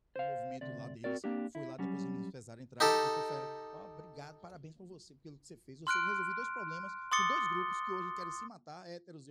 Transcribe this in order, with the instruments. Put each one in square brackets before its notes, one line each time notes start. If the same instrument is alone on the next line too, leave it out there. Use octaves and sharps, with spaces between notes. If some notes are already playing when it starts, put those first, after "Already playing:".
[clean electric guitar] C5 F5
D2 C3 D5
C4 F#4 A#4 D5
A#3 C4 D4 G4
E4
F#3 G3 C#4
[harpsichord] D#4 G4 A4
[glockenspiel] C6 F6 F#6 D7
C6 D6 D#6 A6 C#7 G7